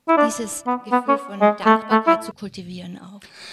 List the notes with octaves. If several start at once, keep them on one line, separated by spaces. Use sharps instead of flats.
E4
D4
B3
B3
C#4
G#3
A3
A3
E4